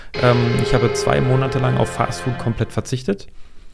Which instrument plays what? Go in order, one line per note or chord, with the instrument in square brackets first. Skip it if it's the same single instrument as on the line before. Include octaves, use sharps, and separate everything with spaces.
[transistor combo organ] F2 F3 [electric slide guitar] G#4 A4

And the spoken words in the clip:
Ähm, ich habe zwei Monate lang auf Fastfood komplett verzichtet.